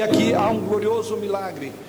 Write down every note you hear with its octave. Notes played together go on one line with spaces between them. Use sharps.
G#2 C3 E3 F#3 C4 D#4